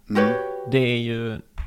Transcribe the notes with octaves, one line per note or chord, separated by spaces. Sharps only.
F#4 G4 B4 C#5